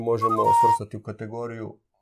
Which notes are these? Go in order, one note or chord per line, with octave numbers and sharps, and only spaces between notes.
C#6
D#6
C6
A#5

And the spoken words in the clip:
možemo svrstati u kategoriju